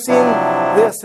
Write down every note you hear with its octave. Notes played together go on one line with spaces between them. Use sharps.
C3 F3 F#3 D4 E4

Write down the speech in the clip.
seen this